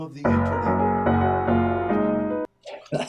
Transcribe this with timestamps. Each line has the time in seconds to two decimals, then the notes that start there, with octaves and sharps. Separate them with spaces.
0.24 F#1 B4 B5
0.52 A#4 A#5
0.66 F#2
0.79 G#4 G#5
1.06 F#1 F#5
1.14 G#5
1.21 F#4 F#5
1.47 F#1 F4 F5
1.89 G#3 D#4 D#5
2.30 B4